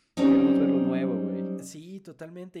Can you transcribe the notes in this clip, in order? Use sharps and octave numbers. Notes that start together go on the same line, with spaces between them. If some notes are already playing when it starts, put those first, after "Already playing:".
F#3 G3 C4 C#4 D#4